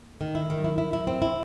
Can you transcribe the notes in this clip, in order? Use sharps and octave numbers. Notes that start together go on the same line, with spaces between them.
D#3
E4
D#3
E4
E4
E4
C4
E4